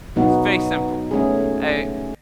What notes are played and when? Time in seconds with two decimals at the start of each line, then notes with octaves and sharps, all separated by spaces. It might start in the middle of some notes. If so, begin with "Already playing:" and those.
0.16 B2 F#3 B3 D#4 F#4
1.11 A3 C#4 G#4